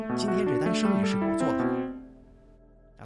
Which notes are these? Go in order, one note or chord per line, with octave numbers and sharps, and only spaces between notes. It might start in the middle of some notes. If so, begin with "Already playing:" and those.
Already playing: A3
B2
F#4
D4
A3
G3
A4
E4
C4
B2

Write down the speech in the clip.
今天这单生意是有做头的。